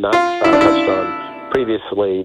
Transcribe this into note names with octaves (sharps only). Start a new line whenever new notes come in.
F4
E4
D4
E4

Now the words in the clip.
not uh, touched on previously.